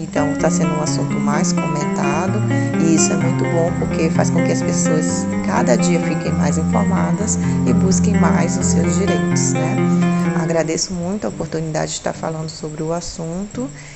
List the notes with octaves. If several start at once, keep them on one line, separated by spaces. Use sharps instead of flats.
C#4
F3
E4
C#3
G#3
F3
E4
G3
F4
A#2
C#4
G3
F4
C3
C4
E2
F3
C3
C4
F3
C4
G2
G#3
F3
C4
E3
F2
F2
A#3
E3
F2
C3
F2
F2
G3
C3
F2
F3
F4
C3
C4
F3
F4
E3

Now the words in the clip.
Então está sendo um assunto mais comentado e isso é muito bom porque faz com que as pessoas cada dia fiquem mais informadas e busquem mais os seus direitos, né? Agradeço muito a oportunidade de estar falando sobre o assunto